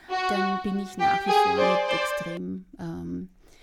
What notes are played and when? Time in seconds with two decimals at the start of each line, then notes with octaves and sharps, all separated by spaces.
0.11 F#4
1.00 G4
1.29 G#4
1.59 C5 D5
1.88 C5 D5